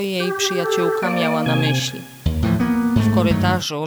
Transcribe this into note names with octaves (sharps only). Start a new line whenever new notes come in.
G4
A4
A#3 D5
C3 G#5
D#2
A2 E3 F3
A#3 B3
G#2 A3
G2 D#3 F#3 A3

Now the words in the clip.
jej przyjaciółka miała na myśli. W korytarzu